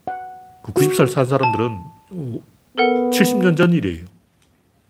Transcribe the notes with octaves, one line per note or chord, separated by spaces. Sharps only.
F#5
F#4
A5
B3 A4 A#4 F#5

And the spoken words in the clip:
그 90살 산 사람들은 70년 전 일이에요.